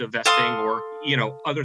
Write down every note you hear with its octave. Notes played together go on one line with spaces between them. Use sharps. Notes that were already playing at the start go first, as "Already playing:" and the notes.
A4 F5 C6 D#6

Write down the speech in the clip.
of vesting or, you know, other